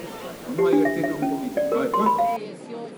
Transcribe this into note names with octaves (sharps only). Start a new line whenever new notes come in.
G4
D4
E5
E5
C#4
D5
A#4
C6
B5
F5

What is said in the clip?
Vamos a divertirnos un poquito. A ver, ¿cuántos? 18,